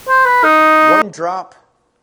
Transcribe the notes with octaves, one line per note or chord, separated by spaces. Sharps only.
C5
B4
D#4